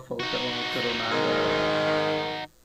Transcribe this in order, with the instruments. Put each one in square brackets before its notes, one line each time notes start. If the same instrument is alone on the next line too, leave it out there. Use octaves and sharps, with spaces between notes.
[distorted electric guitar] D#4 F#4
[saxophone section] G#2 D#3